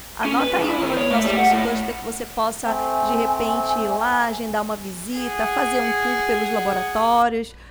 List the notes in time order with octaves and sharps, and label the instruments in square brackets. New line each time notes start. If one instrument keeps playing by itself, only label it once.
[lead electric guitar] C#4
B4
C#2
E4
D#3
C#5
A3
G3
F#5
A2
[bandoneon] A3 C4 [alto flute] G#5
[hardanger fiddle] G#4 F#5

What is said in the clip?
Anota aí o número dos nossos consultores para que você possa, de repente, ir lá, agendar uma visita, fazer um tour pelos laboratórios